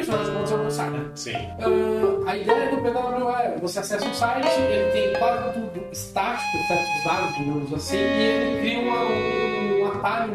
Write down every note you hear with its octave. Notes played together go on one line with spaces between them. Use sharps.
D3
F5
F#4
G4
A#4
B3 C#4
D#4 E4 C5 E5
G#5
G#5
C#4 D#5
F#4 B4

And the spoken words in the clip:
afinal de contas é o meu site, né? Sim. Ah, a ideia do PWE é você acessa um site, ele tem quase tudo estático, exceto os dados, digamos assim, e ele cria uma- um, um atalho